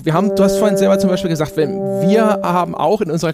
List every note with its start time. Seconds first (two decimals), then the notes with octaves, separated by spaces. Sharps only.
0.16 G3
1.60 G3